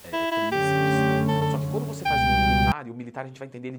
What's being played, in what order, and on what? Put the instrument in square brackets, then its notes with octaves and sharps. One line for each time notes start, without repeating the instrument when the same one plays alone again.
[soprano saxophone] E4
E4
[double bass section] F#2 D3 A3 C#4 [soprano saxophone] G4
[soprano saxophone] A4
A4
[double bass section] C#2 B2 G3 [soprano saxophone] G5